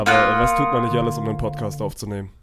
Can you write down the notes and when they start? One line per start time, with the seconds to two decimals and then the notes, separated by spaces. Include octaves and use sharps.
0.06 A#3 F4 F#5 D#6
0.91 D3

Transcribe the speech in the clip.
Aber äh, was tut man nicht alles, um einen Podcast aufzunehmen?